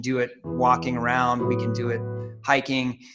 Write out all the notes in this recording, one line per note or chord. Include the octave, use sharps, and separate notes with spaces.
E2 E3 B3
A2 F#3 B3 F#4 B4